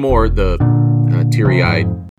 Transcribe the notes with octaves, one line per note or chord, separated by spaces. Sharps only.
E1
A#2 D3
C3 E3
F2 G#2